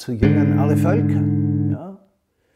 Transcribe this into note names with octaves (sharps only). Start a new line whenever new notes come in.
G#2 D3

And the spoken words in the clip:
zu Jüngern alle Völker, ja,